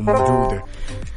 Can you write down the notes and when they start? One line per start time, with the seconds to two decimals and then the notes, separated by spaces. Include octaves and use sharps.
0.07 G#3
0.13 C4
0.19 C3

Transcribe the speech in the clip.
موجودة؟